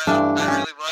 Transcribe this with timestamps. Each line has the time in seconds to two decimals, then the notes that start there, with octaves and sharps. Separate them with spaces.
0.07 G2 E3 A3 D4
0.40 D4
0.48 C#4